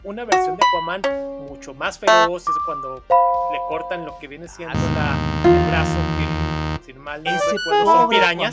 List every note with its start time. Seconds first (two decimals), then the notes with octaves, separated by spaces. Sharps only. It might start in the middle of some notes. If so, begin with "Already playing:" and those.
0.32 F#4
0.61 B5
1.04 C#4
2.07 A3
2.47 D6
3.10 C5 F5 B5
4.74 D#2 G#2 B2 D3
5.44 E2 E3 F3 F4
7.27 G5
7.40 D5
7.57 F#6
7.71 G#4
7.86 E4
8.12 A#4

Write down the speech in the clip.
una versión de Aquaman mucho más feroz, es cuando le cortan lo que viene ah, siendo la, el brazo, que sin mal no recuerdo son pirañas.